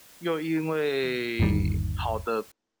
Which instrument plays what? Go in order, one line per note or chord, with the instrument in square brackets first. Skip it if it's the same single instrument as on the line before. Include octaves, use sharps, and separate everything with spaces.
[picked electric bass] G1 D#2 D#3 G3